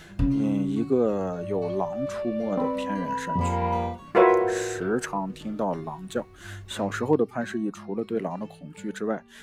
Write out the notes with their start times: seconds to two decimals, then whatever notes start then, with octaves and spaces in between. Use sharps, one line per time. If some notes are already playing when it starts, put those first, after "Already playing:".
0.19 C#3
1.35 D5
2.57 C4 B4 B5
3.35 F2 F3 G3 A#3
4.15 F4 F#4 A#4 B4 C#5 E5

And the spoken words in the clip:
嗯，一个有狼出没的偏远山区，时常听到狼叫。小时候的潘石屹，除了对狼的恐惧之外，